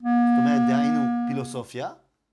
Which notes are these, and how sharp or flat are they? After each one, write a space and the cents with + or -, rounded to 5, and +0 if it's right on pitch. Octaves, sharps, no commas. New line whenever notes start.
A#3 +40